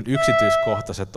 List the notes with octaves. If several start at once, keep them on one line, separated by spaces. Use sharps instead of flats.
E5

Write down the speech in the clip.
yksityiskohtaiset